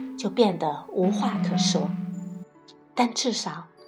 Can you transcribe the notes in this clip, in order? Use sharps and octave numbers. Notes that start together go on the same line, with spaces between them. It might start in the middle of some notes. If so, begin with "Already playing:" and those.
Already playing: C4
G#3
G3
F3
G3